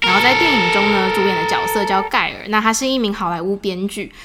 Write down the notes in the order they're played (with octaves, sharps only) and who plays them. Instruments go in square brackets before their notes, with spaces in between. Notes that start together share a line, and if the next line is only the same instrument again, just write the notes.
[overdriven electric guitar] A4 A#4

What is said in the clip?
然后在电影中呢，主演的角色叫盖尔，那他是一名好莱坞编剧。